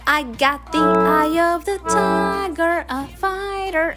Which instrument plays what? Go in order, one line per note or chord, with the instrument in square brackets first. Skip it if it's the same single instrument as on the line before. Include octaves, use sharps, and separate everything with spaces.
[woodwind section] A2 F#3 C#4 E4
A2 F#3 C#4 E4